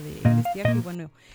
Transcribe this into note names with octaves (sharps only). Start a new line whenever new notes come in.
A#2 A#3 D#5
F5
A#2 A#3 D#5